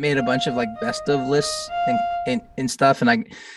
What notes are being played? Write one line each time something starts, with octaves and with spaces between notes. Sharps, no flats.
F5
D#5
F5
D#5
F5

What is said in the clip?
made a bunch of like best of lists and and, and stuff and i